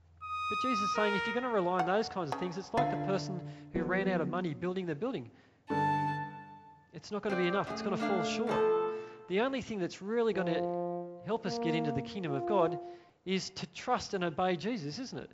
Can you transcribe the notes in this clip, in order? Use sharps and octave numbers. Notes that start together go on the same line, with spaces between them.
D#6
A#4
F#5
C#3
D3 F4 E5 F5
F3 F#3 B3
G2 D3 A5
C4 D5
F#2 A3 G#4
A#3 D4 F5
B2 F3 A4
F3
A#3
F4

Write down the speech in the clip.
But Jesus is saying if you're going to rely on those kinds of things, it's like the person who ran out of money building the building. It's not going to be enough, it's going to fall short. The only thing that's really going to help us get into the kingdom of God is to trust and obey Jesus, isn't it?